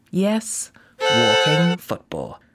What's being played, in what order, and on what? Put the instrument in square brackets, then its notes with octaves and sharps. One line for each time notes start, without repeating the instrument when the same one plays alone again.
[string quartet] A4 F#5 [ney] C5